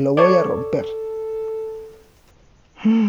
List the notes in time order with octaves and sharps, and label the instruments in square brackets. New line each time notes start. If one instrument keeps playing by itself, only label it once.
[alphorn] A4 [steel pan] C#5 D5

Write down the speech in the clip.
lo voy a romper.